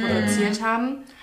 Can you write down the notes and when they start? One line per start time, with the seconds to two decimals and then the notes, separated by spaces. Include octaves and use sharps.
0.08 G#2 G#3 B3
0.28 A#3 D4
0.37 F#3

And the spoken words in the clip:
produziert haben.